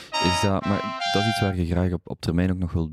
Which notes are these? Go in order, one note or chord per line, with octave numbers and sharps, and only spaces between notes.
C#4 E4 D#5 A#5
C4 E5
F5 G5